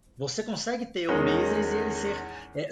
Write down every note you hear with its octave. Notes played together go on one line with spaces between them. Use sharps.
E2 D#3 G#3 C#4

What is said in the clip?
Você consegue ter um business e ele ser é,